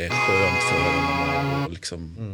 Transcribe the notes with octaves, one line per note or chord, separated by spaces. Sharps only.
B2 G#4
C#3